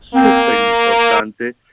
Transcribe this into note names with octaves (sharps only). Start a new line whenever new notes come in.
A#3 C4